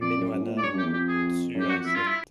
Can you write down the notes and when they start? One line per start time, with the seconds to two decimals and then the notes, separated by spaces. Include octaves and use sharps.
0.01 F2 D5
0.17 F#2
0.32 F#2
0.42 A#2
0.52 A2
0.58 D5
0.63 G2 C#5
0.73 F#2
0.78 G4
0.83 E2
0.93 F2 G4
1.08 G#4
1.55 F#2
1.60 G4
1.65 F#2
1.69 F#4
1.75 F2
1.85 F2 E4
1.95 G2 F4
2.07 E4